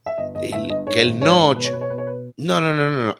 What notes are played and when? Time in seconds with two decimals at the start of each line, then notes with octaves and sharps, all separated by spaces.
0.06 E5
0.18 G1 D#5
0.35 G1 D#5
0.52 G1 E5
0.70 G2 D#5
0.87 G#2 C#5
1.04 G#1
1.21 G#2 C#5
1.39 G#1
1.56 B2 B4
1.65 C#5
1.73 B2 B4
1.81 C#5
1.90 B2 B4
1.98 C#5
2.07 B4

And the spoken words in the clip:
que el notch. No, no, no, no.